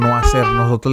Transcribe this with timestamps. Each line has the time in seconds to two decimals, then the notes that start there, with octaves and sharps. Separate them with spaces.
0.02 A4
0.23 G#4
0.43 G4